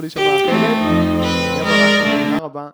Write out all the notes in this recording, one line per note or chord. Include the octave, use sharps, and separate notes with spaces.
G4
E3 A3 C4
F2 D#4
C4 B4
G#3 A#4 D5
D3 A3